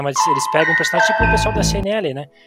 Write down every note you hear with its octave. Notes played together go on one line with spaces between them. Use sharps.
A5 B5 C6
F#6 A#6 B6
E5 A5 G6
A1 A5 D#7
A1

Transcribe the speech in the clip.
Mas eles pegam um personagem, tipo o pessoal da CNL, né?